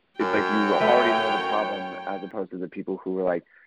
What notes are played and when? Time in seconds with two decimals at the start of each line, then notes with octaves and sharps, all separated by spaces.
0.20 F#2 C#5 G5
0.80 A3 E4 B4